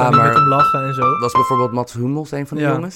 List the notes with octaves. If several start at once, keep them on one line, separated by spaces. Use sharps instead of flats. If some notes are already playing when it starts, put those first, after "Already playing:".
E6
E6
E6
D6
C6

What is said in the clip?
kan niet maar- met hem lachen en zo. Was bijvoorbeeld Mats Hummels een van de Ja, jongens?